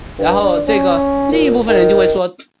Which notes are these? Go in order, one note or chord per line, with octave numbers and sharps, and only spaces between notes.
G2
D4
C#4
A#2
D#3